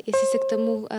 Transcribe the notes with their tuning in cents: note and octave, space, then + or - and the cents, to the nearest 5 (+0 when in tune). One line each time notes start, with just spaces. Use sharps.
C5 +35